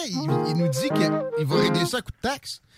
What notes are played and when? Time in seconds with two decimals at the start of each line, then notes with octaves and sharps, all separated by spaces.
0.13 C4
0.20 D#4
0.28 D#3 A#3 F4 G#4
0.59 C5
0.75 C5
0.90 D#3 G#3 D#4 D#5
1.01 D#5
1.11 D#5
1.21 C5
1.31 A#4
1.51 F3 G#3 C4 G#4
1.67 F4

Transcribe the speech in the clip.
Il, il nous dit qu'il va régler ça à coup de taxe.